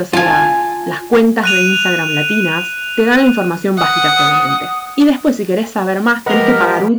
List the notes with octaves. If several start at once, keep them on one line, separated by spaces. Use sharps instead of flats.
F4 G#5 A5
F#6 D#7 F7
F#5 D#6
F3 G#3 G4 A#4 B4 D#5 F#5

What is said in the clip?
o sea, las cuentas de Instagram latinas te dan la información básica solamente. Y después, si querés saber más, tenés que pagar un